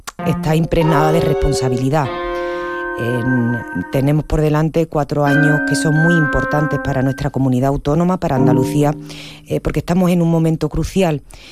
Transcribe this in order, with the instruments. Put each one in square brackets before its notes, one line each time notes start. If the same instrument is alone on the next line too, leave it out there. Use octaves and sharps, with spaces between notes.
[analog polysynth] F3
[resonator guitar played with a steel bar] G2 A#5 [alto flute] G4 [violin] C#5 F#5
[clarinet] D#4 [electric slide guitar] F4 C5
[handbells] C#4 C#5 [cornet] D#4 [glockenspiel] G6
[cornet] C4 [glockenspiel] G6
[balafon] D#3 A3 D4 G4 A#5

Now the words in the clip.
está impregnada de responsabilidad. En- tenemos por delante cuatro años que son muy importantes para nuestra comunidad autónoma, para Andalucía, porque estamos en un momento crucial.